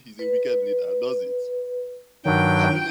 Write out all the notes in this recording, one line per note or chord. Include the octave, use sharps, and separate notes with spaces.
B4
G2 D#3 F#3 G5